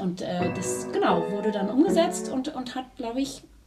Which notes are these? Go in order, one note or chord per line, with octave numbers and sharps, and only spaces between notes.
G#1 B2 F#4 B6 E7
B3 G#4 D#5 A5
F#3 A3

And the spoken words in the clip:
Und äh, das, genau, wurde dann umgesetzt und, und hat, glaube ich,